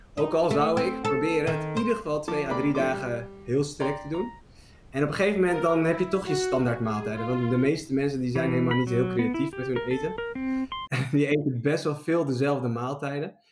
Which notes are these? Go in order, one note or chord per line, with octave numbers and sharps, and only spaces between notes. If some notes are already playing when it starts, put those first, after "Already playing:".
D#4
A3
C4
A4
D#3
C5
F3 A5 D6
G#3 A#3 G4 D5 B5 D6
F3 A3 D4 C6 D6
G3
D5 G5 A#5 C6
A#5
A#4
E4
F#4
G#4
F4
E3
B5
F#3
B3
E4
G4
A#4
A4
A#4
C4
C6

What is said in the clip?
Ook al zou ik proberen het in ieder geval twee à drie dagen heel strikt te doen. En op een gegeven moment dan heb je toch je standaard maaltijden. Want de meeste mensen die zijn helemaal niet heel creatief met hun eten. Die eten best wel veel dezelfde maaltijden.